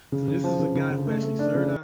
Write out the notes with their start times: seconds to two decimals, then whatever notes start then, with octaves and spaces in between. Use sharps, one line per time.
0.12 C#3
0.28 C#3
0.44 F3
0.59 C#3
0.75 C#3
0.90 C#3
1.07 A3
1.22 A3
1.39 D4
1.55 C#3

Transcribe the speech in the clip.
So this is a guy who actually served our